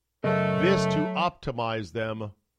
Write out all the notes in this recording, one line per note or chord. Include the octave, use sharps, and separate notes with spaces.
F#2 C#3 F#3 A3 A#4 D#5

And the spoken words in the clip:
This to optimize them